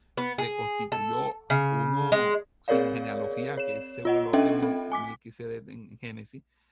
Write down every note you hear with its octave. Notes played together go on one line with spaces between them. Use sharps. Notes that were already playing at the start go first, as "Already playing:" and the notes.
B3
G#4
A4
C#3
G#3
C4 G#4 A#4 C#5 D5 F5
C#5 E7
F4 D#5 F#5
C#4 D4 A4 D#5 E5 G5
C4 A4
G#5 D6 B6